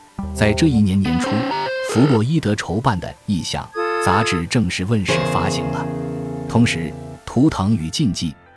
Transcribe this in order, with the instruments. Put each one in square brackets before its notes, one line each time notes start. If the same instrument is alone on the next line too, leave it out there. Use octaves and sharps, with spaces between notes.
[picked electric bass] D#2 G3
[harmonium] C3
D3
[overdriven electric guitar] B3
C#4 C5
G4 A#5
C5
G#4 A#4
[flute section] F4 A4 D#6 G#6
[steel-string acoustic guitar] E2 C#3 G#4 A#4 C5